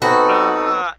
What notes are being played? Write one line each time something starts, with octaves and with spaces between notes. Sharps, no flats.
B3 C4 D#4 F#4 A4 G#5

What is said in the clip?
para